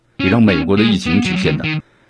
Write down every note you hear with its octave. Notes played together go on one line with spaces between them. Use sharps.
C#4
C#4
G#3
B3
F#3
D#3
D#3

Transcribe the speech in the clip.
也让美国的疫情曲线呢